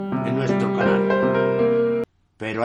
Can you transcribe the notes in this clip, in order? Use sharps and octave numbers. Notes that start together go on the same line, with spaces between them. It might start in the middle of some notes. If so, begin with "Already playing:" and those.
Already playing: G3
C3
G3
C5
G3 A#4
C5
C3
A#4
A#3